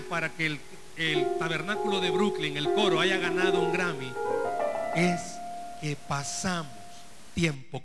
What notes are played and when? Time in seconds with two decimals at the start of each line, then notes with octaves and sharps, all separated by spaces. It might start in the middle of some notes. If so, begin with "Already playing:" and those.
Already playing: F#4 G#4
1.07 F#4
1.15 F4 G4
1.75 F#4 G#4
1.85 A4
1.89 G#4 A#4
2.05 F#4 G#4
2.65 F4 G4
2.80 E4 F#4
2.94 E4 F#4
3.24 E4 F#4
3.40 F4 G4
3.55 G#4 A#4
4.15 G#4 A#4
4.25 B4
4.30 A#4 C5
4.45 D#5 F5
4.59 D5 E5
4.75 E5
4.84 F5
4.93 E5
5.02 F5